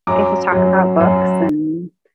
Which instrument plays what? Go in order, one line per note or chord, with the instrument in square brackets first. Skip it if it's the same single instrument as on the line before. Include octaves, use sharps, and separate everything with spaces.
[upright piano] F#2 F#3 A#5 D6
F#2 F#3
F#2 F#3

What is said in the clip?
get to talk about books and